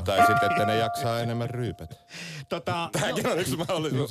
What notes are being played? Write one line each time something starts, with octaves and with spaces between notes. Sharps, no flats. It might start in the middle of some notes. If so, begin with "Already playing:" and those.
D#5 F5 D6 F6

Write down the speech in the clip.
tai sitten, että ne jaksaa enemmän ryypät. Tota, Tämäkin on yksi mahdollisuus.